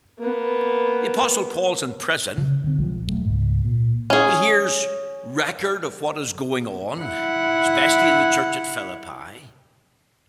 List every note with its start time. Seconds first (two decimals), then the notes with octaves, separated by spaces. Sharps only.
0.19 A#3 B3
2.38 C#3
2.64 D3 D#3 C4
2.78 B1 F3 G#3
3.06 E1 F#3 A3
3.25 C#2 G#2
3.65 A#2
4.10 C#4 G#4
7.01 E4 F#5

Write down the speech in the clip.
The Apostle Paul's in prison. He hears record of what is going on, especially in the church at Philippi.